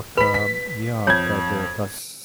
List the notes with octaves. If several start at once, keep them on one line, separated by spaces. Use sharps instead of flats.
B4 B5 B6
B6
F2 C#5 G#6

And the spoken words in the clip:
ka, jā, kad tas